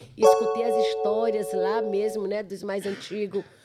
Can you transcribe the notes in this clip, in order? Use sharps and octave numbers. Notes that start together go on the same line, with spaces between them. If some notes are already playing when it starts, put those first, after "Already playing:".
A4 C#5 F#5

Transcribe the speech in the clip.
escutei as histórias lá mesmo, né, dos mais antigos